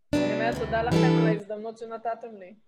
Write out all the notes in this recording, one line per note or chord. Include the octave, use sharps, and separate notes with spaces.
C3 F#3 B3 D4
D2 C3 E3
E3 G3 D4 A4